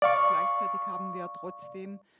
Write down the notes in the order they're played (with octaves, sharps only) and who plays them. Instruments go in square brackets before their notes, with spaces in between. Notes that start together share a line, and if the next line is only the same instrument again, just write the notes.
[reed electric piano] D5 F5 C#6